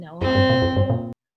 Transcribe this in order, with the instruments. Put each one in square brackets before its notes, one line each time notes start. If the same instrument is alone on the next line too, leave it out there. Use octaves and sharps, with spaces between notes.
[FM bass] F2 [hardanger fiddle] C4
[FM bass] G2
A#2
F2
G2
A#2